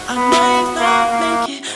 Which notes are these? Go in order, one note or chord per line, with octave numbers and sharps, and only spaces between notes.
B3
A#3
A#3